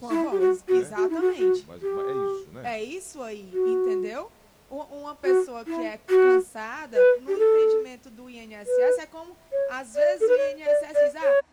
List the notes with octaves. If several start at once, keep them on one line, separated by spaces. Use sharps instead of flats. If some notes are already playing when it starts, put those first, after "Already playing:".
E4
G4
F#4
F#4
F#4
E4
F#4
F#4
G4
F#4
F#4
E4
F#4
B4
G4
A4
B4
C#5
D5
A4
B4
C#5
D5
D5
C#5